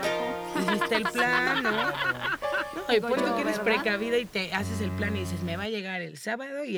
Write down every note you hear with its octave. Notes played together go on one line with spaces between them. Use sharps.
F3 D#4 F4 A#4
C#5 D5 G#5
G3 E4 B4 C#5 D5
F#2